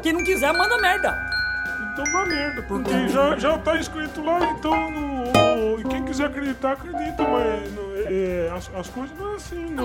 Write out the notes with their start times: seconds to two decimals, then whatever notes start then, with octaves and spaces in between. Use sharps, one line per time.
0.19 D7
0.55 F#6
0.79 G6
1.32 F#6
2.06 C7
2.30 A6
2.85 F#3 G3 A#3 C5
4.41 A#4 A#5
4.72 G#5 D#6 C7 D#7
5.34 E4 G#4 D#5 F5 G#5
5.85 C4
6.21 C5
6.94 F5 F#5
7.19 D4 A4 D#5 F#5 E6